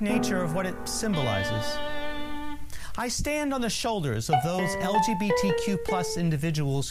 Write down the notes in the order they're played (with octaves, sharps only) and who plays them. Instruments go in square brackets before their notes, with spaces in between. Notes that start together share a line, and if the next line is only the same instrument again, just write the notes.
[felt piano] D#2 B2 G#3 [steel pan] B3
[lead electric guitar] D4
[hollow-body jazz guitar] F#5
G3
A5
B4
A#4
A4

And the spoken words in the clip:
nature of what it symbolizes. I stand on the shoulders of those LGBTQ plus individuals